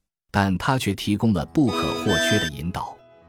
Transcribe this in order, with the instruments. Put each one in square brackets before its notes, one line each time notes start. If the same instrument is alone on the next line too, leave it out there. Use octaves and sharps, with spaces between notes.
[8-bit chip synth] B3 E4 [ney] G#4 [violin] D#6
[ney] E5 [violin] G6 A6